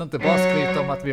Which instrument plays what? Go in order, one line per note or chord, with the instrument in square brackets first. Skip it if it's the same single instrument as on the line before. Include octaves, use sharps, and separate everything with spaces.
[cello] F#3 C#5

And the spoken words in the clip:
inte bara skryta om att vi